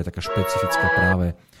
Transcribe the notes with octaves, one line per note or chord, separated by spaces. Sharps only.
A#4 C#5 E5
E3 G#5 B5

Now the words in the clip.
je taká špecifická práve